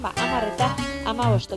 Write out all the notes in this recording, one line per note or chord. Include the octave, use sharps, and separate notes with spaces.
F3 E4 G4
G2 C#3 C#4
C#4
A#2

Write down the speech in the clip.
ba, amar eta amabost